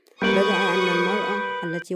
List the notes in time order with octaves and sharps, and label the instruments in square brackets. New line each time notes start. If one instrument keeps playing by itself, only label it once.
[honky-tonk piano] G3 A#3 [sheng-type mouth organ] B4 [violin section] C#6 D#6 [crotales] G6 D7 F#7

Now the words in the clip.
بدأ أن المرأة التي